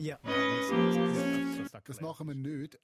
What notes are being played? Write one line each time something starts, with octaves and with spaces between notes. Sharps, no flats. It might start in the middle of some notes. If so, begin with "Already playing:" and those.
C#4 B4 D#5
F3 A#3 G4
C#4